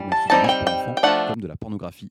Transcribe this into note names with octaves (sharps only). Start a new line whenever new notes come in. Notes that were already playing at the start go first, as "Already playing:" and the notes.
Already playing: E3 G3
A5
G3 C4 D#4 A5
G#5
G5
G5
G5
F3 A3 D4 F#5